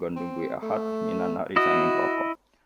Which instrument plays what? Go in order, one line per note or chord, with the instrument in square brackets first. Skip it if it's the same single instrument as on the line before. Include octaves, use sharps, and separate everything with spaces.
[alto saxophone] C4
A3
[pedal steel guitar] E4 D#5 [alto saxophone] F#4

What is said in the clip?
gondung ahad minan nari sangin rokok